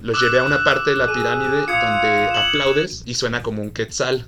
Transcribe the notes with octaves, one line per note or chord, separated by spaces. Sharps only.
D6 E6 F#6
G#4 D#7
F4 D#6 G#6 C#7
E7 F#7